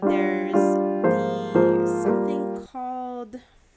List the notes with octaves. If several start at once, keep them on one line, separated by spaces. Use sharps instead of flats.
G3 D4 F4
G3 D4 F4
G#2 F3 A#3 F4 C5
G#2 F3 A#3 F4 C5
G3 A#3 F4